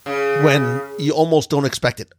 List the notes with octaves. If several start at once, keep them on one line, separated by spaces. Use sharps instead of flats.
C#3